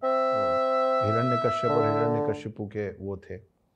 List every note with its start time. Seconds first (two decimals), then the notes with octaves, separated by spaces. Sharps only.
0.03 C4 E5
1.69 D3